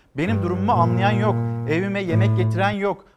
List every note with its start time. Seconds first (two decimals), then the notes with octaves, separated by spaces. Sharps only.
0.24 G2
0.69 A#2
2.08 A2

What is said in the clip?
Benim durumumu anlayan yok. Evime yemek getiren yok.